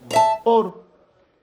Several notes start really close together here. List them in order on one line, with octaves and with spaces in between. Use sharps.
A#5 E5 A5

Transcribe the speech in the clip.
or.